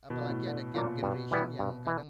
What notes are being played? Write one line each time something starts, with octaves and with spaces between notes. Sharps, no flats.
B2
F#3 A#3 D4 F4
A2
D3
A#2 F#3 A#3 D4 F4
G2 B2
E3 G3 B3 E4
G2
E3